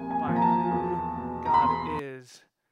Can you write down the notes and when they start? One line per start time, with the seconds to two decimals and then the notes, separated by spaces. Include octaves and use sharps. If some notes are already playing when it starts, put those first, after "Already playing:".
Already playing: C2 A#2 F3 G#5
0.11 G#5
0.26 A#2 F3
0.36 A#5
0.42 A5
0.71 E2
1.16 B2
1.45 A#5
1.54 B5
1.62 E2 C6